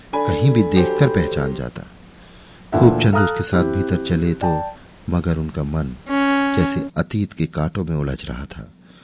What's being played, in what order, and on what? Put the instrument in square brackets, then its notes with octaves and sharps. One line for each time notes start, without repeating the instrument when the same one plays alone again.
[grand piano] D4 G#5 B5 [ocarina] A4
[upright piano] F#3 G4 C5
[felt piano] D2 A#2 E3 D4 E5 F#5
A4 F5 A#5 D#6 F6 F#6
C4 E4 G4
D5 G5 A5
[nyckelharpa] C#4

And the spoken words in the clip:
कहीं भी देखकर पहचान जाता। खूब चंद उसके साथ भीतर चले तो मगर उनका मन जैसे अतीत के कांटों में उलझ रहा था।